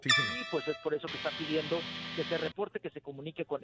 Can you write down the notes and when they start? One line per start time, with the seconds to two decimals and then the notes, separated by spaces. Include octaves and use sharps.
0.09 E5 D6 A6
1.08 E2 G3